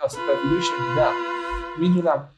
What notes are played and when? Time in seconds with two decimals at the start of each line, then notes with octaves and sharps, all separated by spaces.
0.14 F4 B4